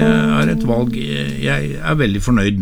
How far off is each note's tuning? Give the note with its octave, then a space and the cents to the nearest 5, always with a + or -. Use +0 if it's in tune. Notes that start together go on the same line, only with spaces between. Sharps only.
A3 +25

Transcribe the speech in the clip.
er et valg jeg er veldig fornøyd